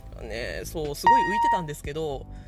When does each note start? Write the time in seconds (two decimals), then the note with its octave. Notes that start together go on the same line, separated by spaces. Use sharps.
1.06 A#5